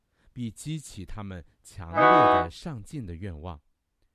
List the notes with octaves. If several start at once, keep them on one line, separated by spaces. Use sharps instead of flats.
E3 B3 D#4 F#4